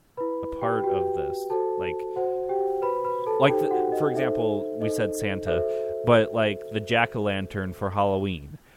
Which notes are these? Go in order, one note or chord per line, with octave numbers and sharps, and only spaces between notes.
B4 B5
E4
G4 G5
F#4 G4 B4 G5
F#4 A4 C5 A5
F#4 C5 F#5
G4 G5
F#4 B4 C5 B5
B4 B5
A4 A5
D#4 G4 A4 C5 G5
F#4 F#5
D#5
D#4 A4 C5 E5
D#4 A4 C5 D#5
F#4 A4 C5 E5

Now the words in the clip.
a part of this? Like, like the, for example, we said Santa, but like the jack o' lantern for Halloween,